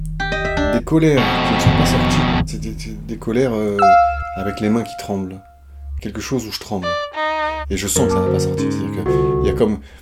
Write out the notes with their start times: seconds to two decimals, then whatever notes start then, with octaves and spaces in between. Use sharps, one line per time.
0.20 G4
0.32 D#5
0.45 E5
0.57 D4
1.17 F2 B2
3.79 F5 E6
6.83 D5
7.15 D#4
7.96 F#2 A#4
8.08 A#3 A5 D6
8.26 D3 F#4 C5
8.58 G#2 C#4
9.06 C2 D3 F4 F#4 A4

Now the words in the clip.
des colères qui ne sont pas sorties, c'est des, colères euh, avec les mains qui tremblent. Quelque chose où je tremble. Et je sens que ça va pas sortir. C'est-à-dire qu'il y a comme